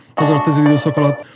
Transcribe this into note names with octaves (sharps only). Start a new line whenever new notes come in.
G#3 D4 F#4
D5
D5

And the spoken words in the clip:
az alatt az időszak alatt,